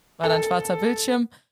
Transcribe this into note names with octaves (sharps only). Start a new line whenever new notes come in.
A4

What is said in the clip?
war dann schwarzer Bildschirm.